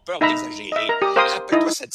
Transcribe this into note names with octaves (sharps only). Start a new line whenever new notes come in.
D#4 E5 A#5 B5
D#5 E5
A#4 A#5
G4 D#6
A#4 C5 F5 G5 C6 D#6
D#4 E4 D#5